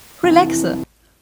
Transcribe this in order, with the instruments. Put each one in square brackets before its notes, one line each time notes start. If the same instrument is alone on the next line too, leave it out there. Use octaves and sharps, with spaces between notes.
[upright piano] F1 E2 C3 E3 [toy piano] D4
[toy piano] E4